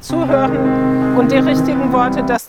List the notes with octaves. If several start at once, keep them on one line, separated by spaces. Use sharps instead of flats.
C3
G#3
D#3
C4
C3
G#3
D#3
C4
E3
B3
G3
E4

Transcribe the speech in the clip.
Zuhören und die richtigen Worte, dass